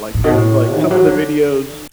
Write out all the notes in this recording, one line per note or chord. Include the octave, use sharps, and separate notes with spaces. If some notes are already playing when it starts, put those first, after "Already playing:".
A2
B2
A2
E3
F#3
D3